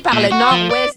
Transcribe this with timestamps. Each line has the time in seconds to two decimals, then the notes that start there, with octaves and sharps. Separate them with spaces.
0.13 A#2
0.32 F#4
0.51 F3
0.71 D5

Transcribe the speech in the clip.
par le nord-ouest